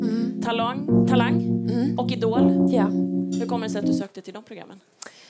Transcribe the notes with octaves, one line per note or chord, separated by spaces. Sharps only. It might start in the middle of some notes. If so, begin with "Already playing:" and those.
Already playing: F3 G#3 C4 F4
A#2 F#3 A#3 F4
F#3 C#4 F4
F3 C4 D#4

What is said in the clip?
Talang, talang och Idol. ja. Hur kommer det sig att du sökte till de programmen?